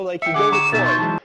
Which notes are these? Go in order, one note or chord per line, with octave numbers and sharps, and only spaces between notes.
E5 G5 C#7
D3 G#4 F#5 D6
A#5 C#6 E7
B2 D#4 E5 A6
C6 C#6 G6
E3 F#3 G#3 A5